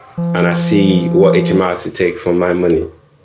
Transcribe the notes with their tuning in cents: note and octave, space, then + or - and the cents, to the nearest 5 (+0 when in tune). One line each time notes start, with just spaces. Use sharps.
F3 -40